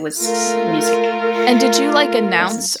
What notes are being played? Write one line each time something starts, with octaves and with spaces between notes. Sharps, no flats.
A3 F4 A#4